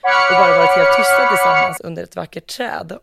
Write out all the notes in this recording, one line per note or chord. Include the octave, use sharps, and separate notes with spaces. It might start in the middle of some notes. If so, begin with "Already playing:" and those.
C#5 F#5 B5 D6 F6 C#7